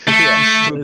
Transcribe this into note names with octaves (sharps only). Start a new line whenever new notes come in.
A3